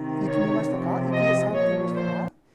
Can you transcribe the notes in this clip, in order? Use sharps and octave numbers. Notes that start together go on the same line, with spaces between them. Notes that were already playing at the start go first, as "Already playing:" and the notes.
Already playing: C3 D#3
C#5
C3 F3
D#5
A#2 F3 C#5
C5